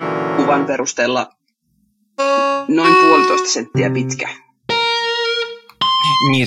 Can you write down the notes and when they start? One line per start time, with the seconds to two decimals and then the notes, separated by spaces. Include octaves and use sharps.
0.01 A#2 D3 E3 F#3 C#4
2.19 C#4
2.84 F#4
3.74 C3
4.70 A#4
5.82 C6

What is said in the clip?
kuvan perusteella noin puolitoista senttiä pitkä. Niin,